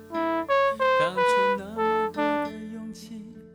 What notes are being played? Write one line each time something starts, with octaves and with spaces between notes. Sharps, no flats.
E4
C#5
C5
B4
A4
D4